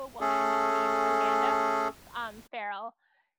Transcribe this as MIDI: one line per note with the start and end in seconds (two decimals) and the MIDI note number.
0.21 1.88 57
0.21 1.88 61
0.21 1.88 68
0.21 1.88 69